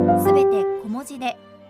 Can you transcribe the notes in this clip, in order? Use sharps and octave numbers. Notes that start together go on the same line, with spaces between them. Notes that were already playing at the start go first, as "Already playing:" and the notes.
Already playing: G2 F3 B3
F5
G4